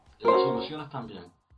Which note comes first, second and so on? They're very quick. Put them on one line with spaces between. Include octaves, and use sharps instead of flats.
A#4 C5 C#4 F#4